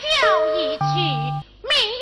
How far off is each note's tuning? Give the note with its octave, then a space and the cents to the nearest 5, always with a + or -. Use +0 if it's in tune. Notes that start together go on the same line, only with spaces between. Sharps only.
A4 +0 D#5 +5
D3 +0 G5 +20 D6 +20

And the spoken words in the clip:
叫一曲明